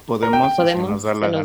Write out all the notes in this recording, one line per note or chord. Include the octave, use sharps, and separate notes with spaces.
A#4
G5
G5